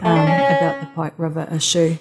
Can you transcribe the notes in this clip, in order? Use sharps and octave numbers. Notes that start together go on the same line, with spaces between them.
A3
D4
C#4
C#4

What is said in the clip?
um, about the Pike River issue.